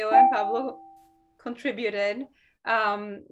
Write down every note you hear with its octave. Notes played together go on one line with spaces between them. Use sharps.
E4 G5 G#5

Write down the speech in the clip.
and Pablo contributed. Um,